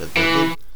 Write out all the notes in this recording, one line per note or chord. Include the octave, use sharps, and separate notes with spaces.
E3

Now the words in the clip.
32 γκολ.